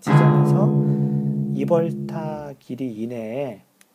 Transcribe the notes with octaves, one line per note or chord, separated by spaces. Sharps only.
C#2 D3 G#4